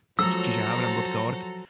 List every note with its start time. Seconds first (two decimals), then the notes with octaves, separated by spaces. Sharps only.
0.19 F3 F#3 F#4 A4 C5 A#5 E6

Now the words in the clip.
čiže havran.org